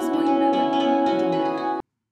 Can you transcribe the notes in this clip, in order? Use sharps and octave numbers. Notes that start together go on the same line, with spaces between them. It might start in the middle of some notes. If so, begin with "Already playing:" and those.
Already playing: B3 C#4 E4 F#4
E3
C#4
E3 B3 E4
C#4
B3 E4
B3
C#4 F#4
E3 B4
G#4
F#4